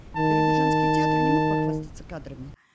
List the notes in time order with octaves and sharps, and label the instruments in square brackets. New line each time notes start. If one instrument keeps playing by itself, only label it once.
[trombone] D#3 [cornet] A5